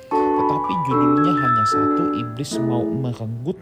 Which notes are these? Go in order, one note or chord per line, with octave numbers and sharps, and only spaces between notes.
D4 F#4 A4 A5 C#6
C#6
G#5 B5
B5 D6
D4 F#4 A4 C#6 E6
E6 G#6
A6
E6 G#6
D4 F#4 A4
A3 E4 G#4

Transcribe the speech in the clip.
Tetapi judulnya hanya satu, iblis mau merenggut